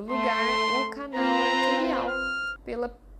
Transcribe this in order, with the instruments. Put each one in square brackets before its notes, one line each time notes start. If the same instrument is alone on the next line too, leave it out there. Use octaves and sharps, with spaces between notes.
[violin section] A3 [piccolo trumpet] C6
[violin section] C4 F4 B4 [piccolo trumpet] A#5
[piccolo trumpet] F6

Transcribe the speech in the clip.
lugar, o canal arterial, pela